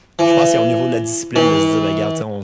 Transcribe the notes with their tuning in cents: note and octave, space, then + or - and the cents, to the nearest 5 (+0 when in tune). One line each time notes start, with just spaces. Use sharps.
E3 +35
E3 -40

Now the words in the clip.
je pense que c'est au niveau de la discipline de se dire, ben, regarde, on